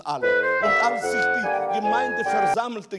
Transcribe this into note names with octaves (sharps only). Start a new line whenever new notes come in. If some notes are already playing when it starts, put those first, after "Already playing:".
F2 B4
C5
D3 G3 A#3 E5
F5
F2 F#5
D3 G3 A#3 G#5
G5
F#5
G5
F2 G#5
D3 G3 A#3 G5